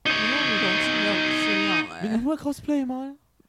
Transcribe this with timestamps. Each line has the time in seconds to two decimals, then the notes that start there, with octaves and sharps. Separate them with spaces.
0.06 D#4 C#5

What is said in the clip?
没有女同志没有这样哎，你不会 cosplay 吗？